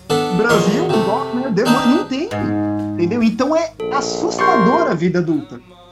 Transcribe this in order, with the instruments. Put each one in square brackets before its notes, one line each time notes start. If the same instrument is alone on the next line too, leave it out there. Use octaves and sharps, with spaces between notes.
[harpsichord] B3 D4 A4
E2 A#2 C#5 D#5 C6
C3 A3
C4 D4 D#4 B4 C5
[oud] G#2
[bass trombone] A#1 [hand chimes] A4
[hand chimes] G4 [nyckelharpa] A#4 C6 [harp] C#6 G6